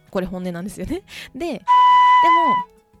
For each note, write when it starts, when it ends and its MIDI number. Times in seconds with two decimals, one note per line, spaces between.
1.68 2.60 83